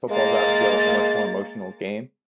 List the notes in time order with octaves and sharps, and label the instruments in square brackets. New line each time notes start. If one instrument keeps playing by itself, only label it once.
[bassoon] G#3 [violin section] A#3 A6